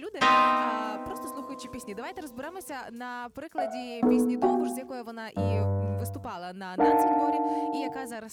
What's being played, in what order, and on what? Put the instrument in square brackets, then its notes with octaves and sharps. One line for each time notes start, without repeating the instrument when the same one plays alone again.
[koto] B3 C4 D#4 F4 D#5 E5
[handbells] E5 F#5
B3 D#4 A4 B4
B3 F#4 G4 F5 G5 G#5
[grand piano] G2
[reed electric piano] D4 D#4 A#4 F5 F#5 A5